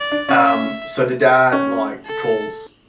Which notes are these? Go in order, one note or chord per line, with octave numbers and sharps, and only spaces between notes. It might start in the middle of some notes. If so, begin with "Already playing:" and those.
Already playing: D5
D4
C#4
E5
C#4
A4